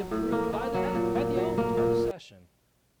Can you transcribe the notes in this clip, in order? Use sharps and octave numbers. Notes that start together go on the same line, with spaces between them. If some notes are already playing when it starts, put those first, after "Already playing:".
Already playing: F#3
A2
A#3
A#3
F#3
A#2
A#2
F#3
A#3
A#2